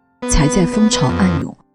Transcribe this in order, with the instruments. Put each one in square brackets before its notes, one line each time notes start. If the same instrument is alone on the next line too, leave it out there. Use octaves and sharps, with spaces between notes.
[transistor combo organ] B3
B3
B3
F2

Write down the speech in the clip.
才在风潮暗涌、